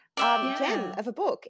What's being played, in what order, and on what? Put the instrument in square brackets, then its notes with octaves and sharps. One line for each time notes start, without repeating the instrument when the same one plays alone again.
[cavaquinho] D5 E5 G5